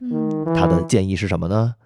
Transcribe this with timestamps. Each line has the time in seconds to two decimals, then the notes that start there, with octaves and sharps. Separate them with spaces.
0.11 D#3
0.46 E3